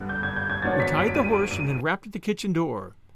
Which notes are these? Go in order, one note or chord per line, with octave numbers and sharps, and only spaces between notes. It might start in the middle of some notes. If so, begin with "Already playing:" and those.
Already playing: G2 D3 G3 B3 F#6
G6
G#6
G6
G#6
G#2 D#3 F#3 B3 D4 A6
B6
D7
D7
D#7
D7
D#7